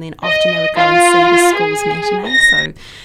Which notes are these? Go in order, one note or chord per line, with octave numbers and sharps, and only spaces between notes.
D#5
F4
G#4
A#6